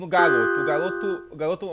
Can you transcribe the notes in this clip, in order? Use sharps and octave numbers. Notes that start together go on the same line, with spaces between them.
F4 G4 D#6 F#6 G6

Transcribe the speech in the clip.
no Garoto. O Garoto, o Garoto é